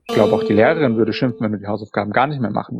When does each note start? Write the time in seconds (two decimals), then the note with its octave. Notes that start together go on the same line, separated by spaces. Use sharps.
0.09 A3 A#3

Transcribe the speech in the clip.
ich glaube auch die Lehrerin würde schimpfen, wenn du die Hausaufgaben gar nicht mehr machen